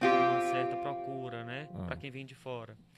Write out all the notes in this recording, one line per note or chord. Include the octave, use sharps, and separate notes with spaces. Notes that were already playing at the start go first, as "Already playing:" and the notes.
C4 F4 G4